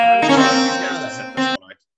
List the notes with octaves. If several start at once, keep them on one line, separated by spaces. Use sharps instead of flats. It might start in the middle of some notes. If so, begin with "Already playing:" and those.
Already playing: A#3
D#4
C#4
C4
C4